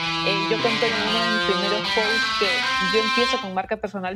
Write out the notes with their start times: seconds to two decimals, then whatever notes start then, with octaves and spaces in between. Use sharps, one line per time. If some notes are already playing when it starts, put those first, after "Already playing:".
Already playing: E3
0.59 C3
0.68 D3
0.88 G2
1.07 F3
1.85 G3
2.04 C4
2.23 A3
2.43 B3
2.62 C4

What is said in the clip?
Eh, yo conté en algunos de mis primeros posts que yo empiezo con marca personal